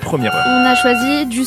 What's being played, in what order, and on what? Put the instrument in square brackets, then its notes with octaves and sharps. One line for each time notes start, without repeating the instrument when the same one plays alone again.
[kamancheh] F#5 F6